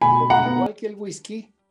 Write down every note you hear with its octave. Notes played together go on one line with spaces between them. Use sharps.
B2 G#5 B5
F#5 A#5
B3